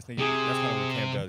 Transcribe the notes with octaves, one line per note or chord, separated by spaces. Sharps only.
C3 G#4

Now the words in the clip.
think that's kind of what camp does.